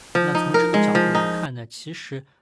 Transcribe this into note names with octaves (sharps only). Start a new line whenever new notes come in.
F3
D#4
A#4
G#3
F3
D#4